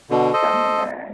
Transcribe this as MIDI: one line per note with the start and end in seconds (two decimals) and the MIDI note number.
0.11 0.33 47
0.11 0.33 50
0.33 0.83 69
0.33 0.83 72
0.33 0.83 75